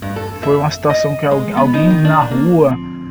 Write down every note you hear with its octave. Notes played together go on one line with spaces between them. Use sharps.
G2
A4
E5
D#5
G#3
B3
D#4
D#3
D4
A#3